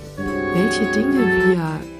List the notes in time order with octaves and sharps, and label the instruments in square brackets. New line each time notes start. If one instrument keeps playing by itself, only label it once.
[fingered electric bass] G2 [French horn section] G#3 C4 F#4 [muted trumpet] C#5
[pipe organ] F#3 [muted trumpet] A4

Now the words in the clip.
Welche Dinge wir